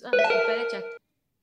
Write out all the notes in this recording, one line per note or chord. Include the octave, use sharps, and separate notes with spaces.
B4
E5
A5
A#4